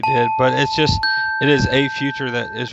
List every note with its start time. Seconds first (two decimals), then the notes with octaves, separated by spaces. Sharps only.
0.03 A5
1.03 G6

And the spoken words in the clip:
did, but it's just it is a future that is